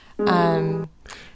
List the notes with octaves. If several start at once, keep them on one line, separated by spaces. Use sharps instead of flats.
G#3
G3